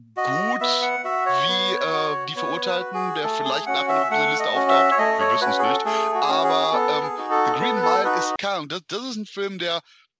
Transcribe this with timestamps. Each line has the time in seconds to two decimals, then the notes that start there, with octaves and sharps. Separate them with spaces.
0.17 F#4 D#5
0.61 B3 E5
0.82 F#5
1.04 F#4 E5
1.26 C#5
1.48 B3
1.92 F#4
2.36 B3 C#5
2.65 B4
2.80 F#4
2.94 G#4
3.24 A3 A4
3.44 G#4
3.66 C#4 F#4 F#5
3.89 E5
4.10 A3 F#5
4.40 D#5
4.55 C#4 F#4
4.69 E5
4.91 C#5
4.98 A3 D#5
5.20 C#5
5.41 C#4 F#4 B4
5.59 G#4
5.64 A4
5.85 A3 G#4
6.15 F#4
6.23 G#4
6.29 C#4 F#4
6.44 G#4
6.73 B3 A4
7.03 G#4
7.17 D#4 F#4
7.31 A4
7.60 B3 A4
7.76 B4
7.82 A4
8.04 D#4 F#4 B4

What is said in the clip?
gut wie äh, die Verurteilten, der vielleicht nachher noch auf dieser Liste auftaucht. Wir wissen es nicht. Aber ähm, The Green Mile ist, keine Ahnung, das, das ist ein Film, der